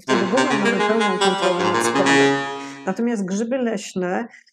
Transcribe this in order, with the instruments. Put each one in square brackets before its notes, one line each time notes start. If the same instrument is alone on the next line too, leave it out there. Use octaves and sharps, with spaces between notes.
[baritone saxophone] C3
A#2
C3
C#3
A#3
G#3
G#3
G3
F3
G2
G#2
A#2
A#2
C#3
C#3